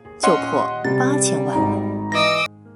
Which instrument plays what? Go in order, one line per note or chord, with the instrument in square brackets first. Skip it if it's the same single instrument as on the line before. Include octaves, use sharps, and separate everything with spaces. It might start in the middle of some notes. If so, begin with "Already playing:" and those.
[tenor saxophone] C#4 [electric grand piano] D#5 F#5 C6
[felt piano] C3 [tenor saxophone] G3 [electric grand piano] A6
[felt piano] G#1 D#4 A#5
[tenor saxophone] E3 [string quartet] D#5 D6 E6 [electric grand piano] A#6